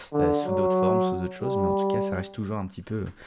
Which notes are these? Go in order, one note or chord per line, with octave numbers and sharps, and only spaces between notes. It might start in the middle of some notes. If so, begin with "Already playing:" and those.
D3
F#3
G3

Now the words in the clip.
sous d'autres formes sous d'autres choses. Mais en tout cas ça reste toujours un petit peu